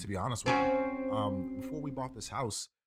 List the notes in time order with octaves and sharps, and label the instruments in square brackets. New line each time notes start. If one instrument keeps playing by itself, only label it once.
[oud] C4 C#4 F#4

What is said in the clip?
to be honest with you. Um, before we bought this house,